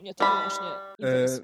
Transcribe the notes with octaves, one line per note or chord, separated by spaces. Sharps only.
G3 B5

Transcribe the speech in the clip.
Mnie to wyłącznie interesuje.